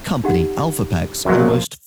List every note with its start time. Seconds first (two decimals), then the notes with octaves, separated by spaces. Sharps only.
0.24 D#4 G4 F#5
1.25 F#2 A#2 C#3 F3 F#3 A#3